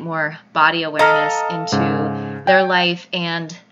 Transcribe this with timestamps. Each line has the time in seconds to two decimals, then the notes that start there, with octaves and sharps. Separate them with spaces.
0.99 A4 D#5 F5 A#5 D#6 F6
1.72 G#2 C#3
2.47 G5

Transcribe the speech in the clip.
more body awareness into their life and